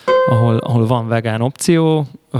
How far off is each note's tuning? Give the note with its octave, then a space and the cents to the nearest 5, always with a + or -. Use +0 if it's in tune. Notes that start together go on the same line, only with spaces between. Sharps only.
C5 -20